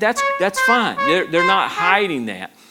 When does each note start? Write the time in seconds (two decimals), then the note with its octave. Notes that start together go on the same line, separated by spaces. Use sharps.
0.17 C#5
0.57 C5
0.97 C#5
1.37 C5
1.77 G#4